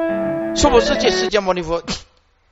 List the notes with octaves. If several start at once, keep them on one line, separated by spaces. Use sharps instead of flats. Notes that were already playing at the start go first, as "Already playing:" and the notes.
Already playing: E4 E5
G2
D3
A2
F#3
B4
A2 C#5
A3 D5
E5
F#3 F#4 F#5